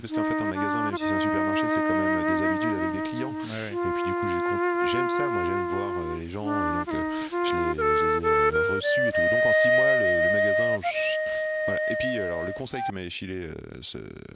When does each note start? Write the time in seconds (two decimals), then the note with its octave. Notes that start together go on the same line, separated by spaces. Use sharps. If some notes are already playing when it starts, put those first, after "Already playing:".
0.09 D#4
0.54 D4
0.91 F4
0.99 D#4
3.70 F4
6.42 D4
6.86 F4
6.91 D#4
7.31 F4
7.77 A#4
7.81 A4
8.22 A4
8.52 A#4
8.82 D5
9.12 D#5
10.83 F5
10.93 D#5
12.73 G5